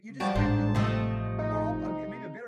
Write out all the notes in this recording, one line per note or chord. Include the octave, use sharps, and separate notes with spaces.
F3 G3 F#4 A5 D6 D7
A1 G#2 D4 C5
C3 F3 A3 A4 D#5
D#4